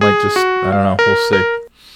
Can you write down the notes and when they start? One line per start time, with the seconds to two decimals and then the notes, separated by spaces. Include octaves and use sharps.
0.01 G#4
0.36 F#4
0.72 F5
0.99 A#4
1.33 A#4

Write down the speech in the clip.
Might just I don't know. We'll see.